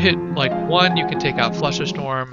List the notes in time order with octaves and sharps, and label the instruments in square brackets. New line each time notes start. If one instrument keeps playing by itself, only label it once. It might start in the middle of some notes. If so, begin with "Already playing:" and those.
Already playing: [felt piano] F3
F2
F3
D#5
G#3 F5
F3
F#5
G#5
F3 F#5
F2 G#5
G#3
F3
F#3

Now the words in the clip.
hit like one, you can take out Flusterstorm.